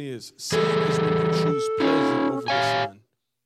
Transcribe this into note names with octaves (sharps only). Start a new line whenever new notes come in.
E3 G3 G#4 A4
C#4 D#4 F4
G4 C#5 F5 G#5